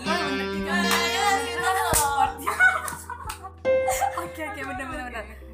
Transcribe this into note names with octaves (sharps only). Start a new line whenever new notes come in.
G3
A#4
C5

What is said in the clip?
oh bener juga. Eh, ya lo. oke oke bener bener bener.